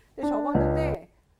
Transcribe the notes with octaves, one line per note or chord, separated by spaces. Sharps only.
D4
C#2